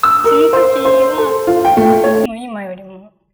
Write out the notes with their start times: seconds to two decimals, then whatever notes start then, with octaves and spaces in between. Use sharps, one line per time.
0.03 E6
0.24 A#4
0.53 C5
0.85 C5
1.18 A4
1.47 F4
1.65 G5
1.77 A3
2.04 C#5